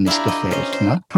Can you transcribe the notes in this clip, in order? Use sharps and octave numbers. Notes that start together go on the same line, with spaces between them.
D4 E4 F4 G4 A#4
D#5
C#4 C5 D#5
C5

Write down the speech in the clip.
nicht gefällt. Ne?